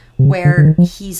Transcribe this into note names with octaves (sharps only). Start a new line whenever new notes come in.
C3
C#3
D3
D3
D#3
F3